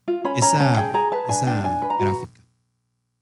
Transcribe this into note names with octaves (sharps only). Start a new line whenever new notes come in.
F4
C#4 B5
C#4 A#5
C#4 A5
G#4 G5
G#4 A#5
B4 A5
D4 G#5
D4 G5
D4 G#5
B4
A#5
F#4